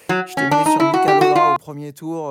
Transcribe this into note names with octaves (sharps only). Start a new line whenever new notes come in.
F#3
C#4
D4
D#4
E4
F#4
G4
F#4
F4